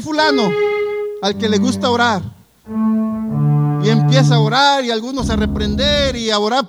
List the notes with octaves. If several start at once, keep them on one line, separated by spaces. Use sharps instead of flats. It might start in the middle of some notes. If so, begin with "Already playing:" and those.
G#4
G2
A3
D3
E1 C#2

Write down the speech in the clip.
fulano? Al que le gusta orar. Y empieza a orar y algunos a reprender y a orar